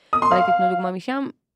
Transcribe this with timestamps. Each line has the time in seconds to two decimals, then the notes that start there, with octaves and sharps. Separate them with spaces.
0.13 D#6
0.22 C6
0.31 F5